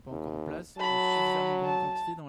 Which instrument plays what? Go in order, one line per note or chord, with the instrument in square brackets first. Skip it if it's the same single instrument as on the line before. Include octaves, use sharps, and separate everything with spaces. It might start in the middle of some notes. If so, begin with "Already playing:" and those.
[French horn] D#2
[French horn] F#3 [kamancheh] A5 B5
[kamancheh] A5